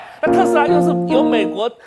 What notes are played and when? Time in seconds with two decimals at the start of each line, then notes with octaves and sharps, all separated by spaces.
0.26 A#3 C#4 F4
0.68 F3
1.10 A#3 D#4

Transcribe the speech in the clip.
那特斯拉又是有美国